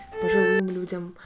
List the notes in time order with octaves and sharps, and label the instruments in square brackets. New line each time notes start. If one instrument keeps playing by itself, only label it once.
[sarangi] A4